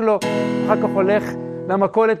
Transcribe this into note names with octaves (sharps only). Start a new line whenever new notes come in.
B2 E3 G#3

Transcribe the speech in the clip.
לו, אחר כך הולך למכולת